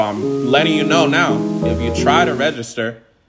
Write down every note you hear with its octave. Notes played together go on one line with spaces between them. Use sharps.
F#4
C#3 G#4
E3 G#3 D#4
C#3
E3 G#3 D#4
E2 B4
A#4
B2 F#3 G#4
G#4
A#3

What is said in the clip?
I'm letting you know now. If you try to register,